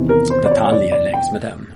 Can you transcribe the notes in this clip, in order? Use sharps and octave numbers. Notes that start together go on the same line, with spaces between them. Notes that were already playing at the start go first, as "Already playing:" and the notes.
Already playing: E2 C3 D#3
A#4
C5
D5
C#5
C#5
D5
D5
G5